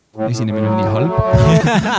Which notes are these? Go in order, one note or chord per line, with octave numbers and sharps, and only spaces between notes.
A2
A2
A2
F#3
A2
F#3
A3
F#3
A3